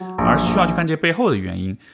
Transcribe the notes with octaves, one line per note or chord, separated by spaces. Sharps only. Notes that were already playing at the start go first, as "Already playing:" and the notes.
Already playing: F#3
A#1
A#1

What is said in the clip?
而是需要去看这背后的原因。